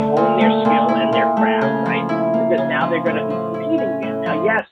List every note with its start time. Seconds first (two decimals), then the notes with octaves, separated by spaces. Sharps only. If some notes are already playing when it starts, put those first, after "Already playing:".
Already playing: D3 A3 C#4
0.17 A#2
0.41 A3
0.65 A#2
0.88 E4
1.12 A#2
1.37 A3
1.61 C#3
1.86 F3
2.09 E4
2.34 A#3
2.58 C#3
2.81 F3
3.06 A2
3.30 F3
3.54 E4
3.78 C#4
4.02 A2
4.26 F3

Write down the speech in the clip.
hone their skill and their craft, right? Because now they're going to be competing again. Now, yes,